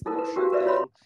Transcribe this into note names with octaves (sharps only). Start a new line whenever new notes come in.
D#4 E4 A4 A#4
B4
F#4 G4 A#4 F5 G5
A#4 B4 D5 E5 F5
F4 C#5 B5 C6